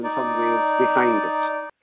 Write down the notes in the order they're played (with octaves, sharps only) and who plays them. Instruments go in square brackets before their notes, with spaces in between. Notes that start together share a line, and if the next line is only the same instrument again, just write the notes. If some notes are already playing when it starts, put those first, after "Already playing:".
[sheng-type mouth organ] D#4 D5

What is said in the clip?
in some ways behind it.